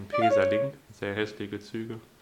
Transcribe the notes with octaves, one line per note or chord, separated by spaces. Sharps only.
D5
F5
C#5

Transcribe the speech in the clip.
NP Salink, sehr hässliche Züge,